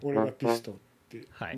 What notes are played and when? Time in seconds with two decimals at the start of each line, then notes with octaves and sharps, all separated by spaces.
0.14 A2
0.44 A#2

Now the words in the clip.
俺がピストって、はい。